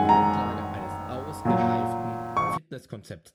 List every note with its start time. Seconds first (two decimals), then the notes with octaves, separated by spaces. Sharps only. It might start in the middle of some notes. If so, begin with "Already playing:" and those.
Already playing: F#2 D#3 G#3 F#5 G#5
0.09 A#5
1.45 A#2 F#3
2.37 C#6